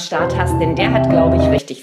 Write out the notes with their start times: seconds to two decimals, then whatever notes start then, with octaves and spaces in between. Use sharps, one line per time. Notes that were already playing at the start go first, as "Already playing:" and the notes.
0.13 B4
0.19 E2 C5
0.24 B2
0.34 A5
0.49 C2 C3 E3 A5
0.79 C2 C3 E3 G5
0.94 E5
1.09 E2 C3 D#3 D#5
1.24 E5
1.39 C3 D#3 D#5